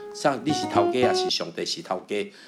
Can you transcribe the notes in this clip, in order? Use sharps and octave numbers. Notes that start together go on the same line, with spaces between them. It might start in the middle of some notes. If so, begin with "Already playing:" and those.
Already playing: G#4
F#4
D#4
F4
F#4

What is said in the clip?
上帝是头家还是上帝是头家？